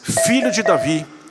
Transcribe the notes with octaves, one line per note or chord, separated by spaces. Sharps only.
E5
D#5
E5